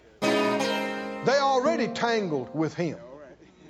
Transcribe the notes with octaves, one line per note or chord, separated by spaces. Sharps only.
A#2 G#3 B3 C#4 D#4 E4
C4 A#4
A#3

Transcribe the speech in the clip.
They already tangled with him.